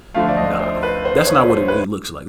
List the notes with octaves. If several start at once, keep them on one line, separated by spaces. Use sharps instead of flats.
D2 D3 F3 A3 F5
D5
D#5
C5
B4
C5
C5
C#5
C5
B4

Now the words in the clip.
Nah, that's not what it really looks like.